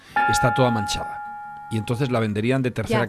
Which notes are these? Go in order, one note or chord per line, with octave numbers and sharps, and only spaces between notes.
G#5 F6 A6